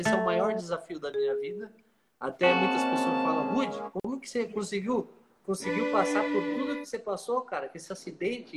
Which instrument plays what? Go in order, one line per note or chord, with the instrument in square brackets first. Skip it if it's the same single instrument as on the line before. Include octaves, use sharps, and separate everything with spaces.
[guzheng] A3
[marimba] G#4
[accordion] G#3 A#3 C#4 [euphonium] C4 [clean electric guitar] F#4 [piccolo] A5
[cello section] D4 B4